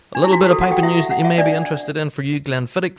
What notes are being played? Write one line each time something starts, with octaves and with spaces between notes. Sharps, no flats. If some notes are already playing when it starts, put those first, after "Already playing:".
D4
E4
F#4
G4
A4
F#4 F#5
G4 G5
E4 E5
F#5
E5
D4 D5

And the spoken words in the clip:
a little bit of piping news that you may be interested in for you Glenfiddich